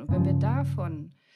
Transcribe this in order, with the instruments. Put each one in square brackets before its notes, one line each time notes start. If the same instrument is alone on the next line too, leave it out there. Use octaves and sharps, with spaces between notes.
[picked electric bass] G2 C#3 F3